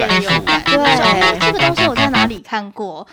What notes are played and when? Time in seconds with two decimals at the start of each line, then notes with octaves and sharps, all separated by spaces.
0.11 F#3
0.30 E3
0.49 D#3
0.68 E3
0.86 D#3
1.05 F#3
1.23 F#3
1.42 E3
1.61 C#3
1.79 A2
1.98 A2
2.16 A2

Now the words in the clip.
特别的有感。对，哎，这个东西我在哪里看过？